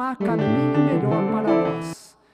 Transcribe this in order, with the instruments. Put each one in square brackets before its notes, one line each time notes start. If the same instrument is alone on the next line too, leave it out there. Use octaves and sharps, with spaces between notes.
[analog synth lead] G3 [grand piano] A3
[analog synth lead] E3
[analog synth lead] D3 [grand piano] D4 G4
[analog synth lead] A2
[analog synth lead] C3 [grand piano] A3
[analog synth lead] D3 [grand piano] D4 G4
[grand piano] D3 [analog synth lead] E3
[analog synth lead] C3
[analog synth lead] E3 [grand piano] C4 A4 D5
[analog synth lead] G3
[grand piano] D3 [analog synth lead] A3
[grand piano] C4 A4 D5 [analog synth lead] E4
[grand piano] E3